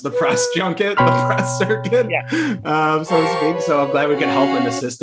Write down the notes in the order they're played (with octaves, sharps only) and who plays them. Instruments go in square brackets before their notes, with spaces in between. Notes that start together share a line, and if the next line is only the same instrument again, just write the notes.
[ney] B4
[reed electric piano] B2 C#5 G5 B5 C6 F6
[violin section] G4 A#4 C5 F5 A5 C#6
B4 C#5
C#4 F#4 F5